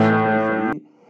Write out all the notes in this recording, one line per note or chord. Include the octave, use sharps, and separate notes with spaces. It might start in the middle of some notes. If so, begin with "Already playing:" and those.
Already playing: A2 E3 A3